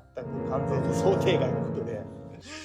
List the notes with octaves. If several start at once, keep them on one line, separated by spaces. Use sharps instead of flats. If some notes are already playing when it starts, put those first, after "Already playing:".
F2 G#2 C#3 E3 A3 A#3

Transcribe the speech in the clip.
全く完全に想定外のことで、